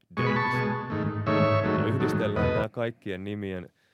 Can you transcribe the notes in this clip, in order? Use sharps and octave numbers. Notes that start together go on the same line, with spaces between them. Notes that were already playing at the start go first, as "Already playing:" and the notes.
B2 G#3 C#6
B5
A5 C#6
B2 G#3
G#2 D#3 A3
G#2 D#3 A3 C#5 E5
G#2 D#3 F#3 A3
G#2 D#3 F#3 A3
E2 B2 A3 B4 D#5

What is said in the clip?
Davis. Ja yhdistellään nämä kaikkien nimien,